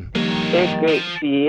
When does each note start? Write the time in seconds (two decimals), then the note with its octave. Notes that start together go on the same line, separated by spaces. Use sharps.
0.15 D3 D#3 F3 G3 A#3 G4 C#5
0.89 F3